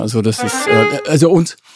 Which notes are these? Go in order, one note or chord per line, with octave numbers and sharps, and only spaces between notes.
B3
A#4
C4
D4
G#4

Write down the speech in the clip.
Also das ist, äh, also uns,